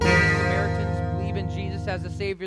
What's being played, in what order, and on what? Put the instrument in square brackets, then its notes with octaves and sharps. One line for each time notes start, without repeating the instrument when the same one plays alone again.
[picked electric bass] E2 G#2 D#3 [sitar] F3 A#4